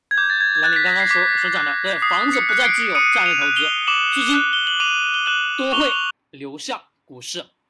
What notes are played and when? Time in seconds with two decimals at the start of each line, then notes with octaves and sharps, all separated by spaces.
0.11 G#6
0.18 D6 G6
0.30 A6
0.41 G#6
0.55 G#6
0.63 F#6 A6
0.76 B6
0.86 A#6
1.00 C7
1.10 D6 B6
1.56 F#6
2.02 D#6 C7
2.33 B6 C#7
2.49 F#6 C#7
2.65 C7 D7
2.95 D#6 C#7 D#7
3.26 D#7 F7
3.42 F#6
3.56 F7 G7
3.87 D6 E7 F#7
4.34 F#6
4.53 G7
4.67 F#7
4.80 D6 D#7 F7
5.14 G7
5.26 F#6 E7 F#7
5.72 C#6 F7 G7
5.92 F7